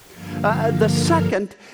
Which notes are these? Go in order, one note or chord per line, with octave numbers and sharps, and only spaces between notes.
G2 D3 F3 A#3 F5
A#4
A4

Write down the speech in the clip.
Uh, the second